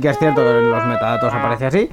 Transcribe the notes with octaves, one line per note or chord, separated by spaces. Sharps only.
G#4
A#4
E4
E5
C#3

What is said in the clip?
que es cierto que en los metadatos aparece así